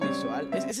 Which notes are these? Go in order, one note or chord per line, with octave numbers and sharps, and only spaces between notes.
C#3 G3 C4 C#5
C#3 G3 C4 E5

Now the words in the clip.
visual, es- ese